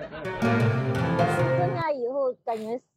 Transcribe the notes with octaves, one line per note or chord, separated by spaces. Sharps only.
F#3
A2 A#3
C3
F2 E3
D#3 F4 C5
C3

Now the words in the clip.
但是生下以后感觉。